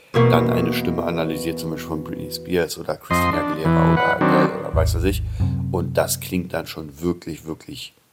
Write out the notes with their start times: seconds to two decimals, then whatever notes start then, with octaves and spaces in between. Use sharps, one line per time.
0.14 E2 B2 A#3
3.11 F2 D#5 C6
3.33 D4
3.65 E2 E3
3.97 B4 F#5
4.21 D#3 F#3 C4 D4
4.74 G#1 D#2
5.40 F#2 C3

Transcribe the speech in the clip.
dann eine Stimme analysiert, zum Beispiel von Britney Spears oder Christina Aguilera oder Adele oder weiß was ich. Und das klingt dann schon wirklich, wirklich